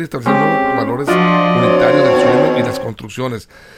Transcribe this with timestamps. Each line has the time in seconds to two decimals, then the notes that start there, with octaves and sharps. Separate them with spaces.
0.26 G#3 C4 C#4 G4
1.07 F3 D4 F4 F#4 D5 D#5
1.58 C4 C#5
2.11 B2 D#3